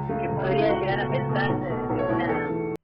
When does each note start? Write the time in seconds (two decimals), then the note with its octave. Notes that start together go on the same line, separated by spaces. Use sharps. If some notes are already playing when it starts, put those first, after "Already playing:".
Already playing: C#2
0.09 C#3 A3
0.29 C#2
0.49 C#3 A3
0.59 E4
0.69 C#2 F#4
0.89 B2 A3
1.09 C#2
1.29 B2 A3
1.49 B1
1.70 B2 A3
1.89 B1 A4
1.99 C#5
2.09 B2 A3 E4
2.29 E2 A4
2.49 E3 A3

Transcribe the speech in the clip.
que podría llegar a pensarse desde una,